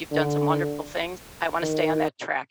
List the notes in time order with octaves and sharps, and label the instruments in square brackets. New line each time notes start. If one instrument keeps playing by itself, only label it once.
[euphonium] D3
D#3